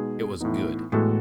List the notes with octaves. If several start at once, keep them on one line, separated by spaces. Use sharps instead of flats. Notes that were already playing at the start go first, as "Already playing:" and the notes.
Already playing: B2 G#3 D#4 G#4
A2 E3 B3 D#4
A2 E3 G#3 B3 F#4 A4